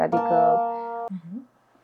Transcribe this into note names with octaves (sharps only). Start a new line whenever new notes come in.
A#3 A5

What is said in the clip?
Adică, uh-huh.